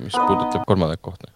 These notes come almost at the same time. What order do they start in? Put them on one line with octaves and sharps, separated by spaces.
B3 B4 D#5 D#4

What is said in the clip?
mis puudutab kolmandat kohta.